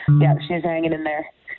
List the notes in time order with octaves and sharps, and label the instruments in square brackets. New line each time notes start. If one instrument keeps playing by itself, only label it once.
[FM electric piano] D3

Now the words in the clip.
yeah, she's hanging in there.